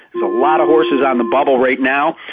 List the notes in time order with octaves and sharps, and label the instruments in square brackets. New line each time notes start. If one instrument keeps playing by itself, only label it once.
[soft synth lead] F4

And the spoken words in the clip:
There's a lot of horses on the bubble right now.